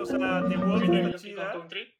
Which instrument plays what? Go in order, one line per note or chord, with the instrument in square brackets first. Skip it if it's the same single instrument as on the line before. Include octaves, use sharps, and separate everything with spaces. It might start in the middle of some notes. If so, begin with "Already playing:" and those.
Already playing: [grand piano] F4 A#4
[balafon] C4 [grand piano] C#5
[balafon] F3 [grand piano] C#5
[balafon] F#3 [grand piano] A#3
[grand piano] A#3
[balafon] F#3
[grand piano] A#3
[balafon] F3
[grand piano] F4